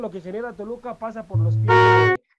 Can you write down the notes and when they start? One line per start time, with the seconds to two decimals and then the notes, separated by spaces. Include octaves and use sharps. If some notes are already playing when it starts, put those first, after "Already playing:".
1.34 A2
1.70 F#4 A#4